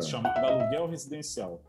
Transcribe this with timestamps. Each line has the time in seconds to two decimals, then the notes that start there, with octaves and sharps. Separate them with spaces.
0.25 F#5
0.36 E5
0.48 D#5
0.60 E5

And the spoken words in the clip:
chamado aluguel residencial.